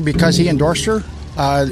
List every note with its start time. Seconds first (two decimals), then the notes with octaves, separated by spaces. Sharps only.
0.14 D#2 C#3 F3 G#3